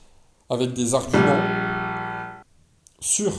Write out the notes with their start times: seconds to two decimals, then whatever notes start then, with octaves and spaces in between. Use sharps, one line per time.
1.14 A#1 G3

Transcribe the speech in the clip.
avec des arguments sur